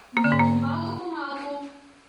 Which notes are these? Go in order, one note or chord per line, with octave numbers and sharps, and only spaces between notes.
A#3
D3
G#2
A#3